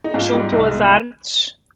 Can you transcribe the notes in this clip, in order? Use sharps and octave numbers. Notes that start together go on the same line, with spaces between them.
D#4
G#2 F4
G3 D#4
C2 D#4
B2 G#3